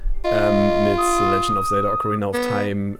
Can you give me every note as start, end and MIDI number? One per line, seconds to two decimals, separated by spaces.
0.24 1.62 65
0.24 0.91 75
0.98 2.15 87
2.34 2.65 59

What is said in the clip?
ähm, mit The Legend of Zelda Ocarina of Time